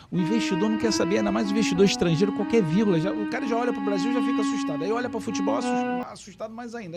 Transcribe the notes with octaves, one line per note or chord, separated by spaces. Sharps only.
D#4
E4
C#4
B3
C#4
D#4
C#4
C#4
B3